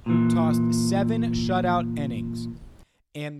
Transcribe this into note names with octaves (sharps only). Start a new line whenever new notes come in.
A#2 E3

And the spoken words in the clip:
tossed seven shutout innings and